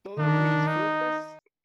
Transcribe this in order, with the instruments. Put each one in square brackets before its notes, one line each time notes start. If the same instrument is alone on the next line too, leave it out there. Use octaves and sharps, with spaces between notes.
[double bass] D#3 [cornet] D4
[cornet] D#4